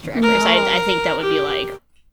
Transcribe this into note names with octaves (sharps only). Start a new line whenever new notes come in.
A#4
A#4
G4